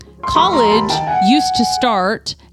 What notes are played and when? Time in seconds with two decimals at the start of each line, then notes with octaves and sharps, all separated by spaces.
0.23 C6
0.35 F1 B5 C#6
0.53 F1 A#5 C6
0.66 C6
0.71 D#2 A5 B5
0.89 D#3 G5 A5
1.07 F#5 G#5